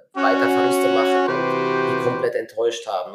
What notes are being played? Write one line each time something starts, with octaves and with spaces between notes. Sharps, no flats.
C#4 F#4
C3 E3 F#4 G4 B4 C5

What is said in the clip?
weiter Verluste machen und die komplett enttäuscht haben.